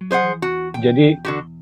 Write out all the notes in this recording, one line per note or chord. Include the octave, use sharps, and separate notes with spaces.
G#4 C5 C#5 F#5
F#4
G5
D3 F#4 G4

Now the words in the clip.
Jadi